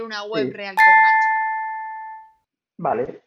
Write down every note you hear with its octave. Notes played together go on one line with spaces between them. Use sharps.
A5 A6 C7